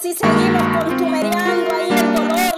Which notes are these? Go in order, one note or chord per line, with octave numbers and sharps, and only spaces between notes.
G2 D#3 G#3 A#3 F#4 C#6
C4 F4
G#3
F4 F#4 A#4
G3 A#3 D4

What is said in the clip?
si seguimos contumereando ahí el dolor,